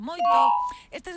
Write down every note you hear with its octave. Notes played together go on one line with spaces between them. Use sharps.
F5
C#6
A#5
G#5
B5